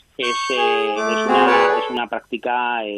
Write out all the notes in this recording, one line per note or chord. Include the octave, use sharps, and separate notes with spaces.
C#6 G6
G#4
A3 D6
C4 F#4 G#4
G#4 B4 C#5 D5
A4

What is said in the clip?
es, es, una, es una práctica